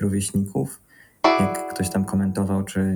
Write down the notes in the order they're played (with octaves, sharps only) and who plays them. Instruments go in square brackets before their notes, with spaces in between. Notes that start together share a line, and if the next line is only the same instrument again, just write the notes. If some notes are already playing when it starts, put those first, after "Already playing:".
[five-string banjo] E4 F#4 G#4 D5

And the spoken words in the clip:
rówieśników. Jak ktoś tam komentował, czy